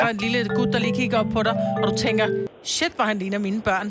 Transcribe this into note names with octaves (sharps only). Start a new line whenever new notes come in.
B2 G3
D3 G3 A4
A2 G3 B4
D3 A3
B2 G3 D5
E5
G5
B2 A3 A4
B2 A3 A4
G4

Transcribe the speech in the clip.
er der en lille gut, der lige kigger op på dig, og du tænker, shit, hvor han ligner mine børn.